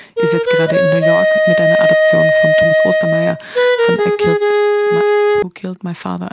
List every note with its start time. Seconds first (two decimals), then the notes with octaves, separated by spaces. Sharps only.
0.17 A#4
0.46 B4
0.68 D#5
0.73 C#5
1.01 D#5
3.55 B4
3.78 A#4
3.98 G#4
4.19 G#4
4.40 G#4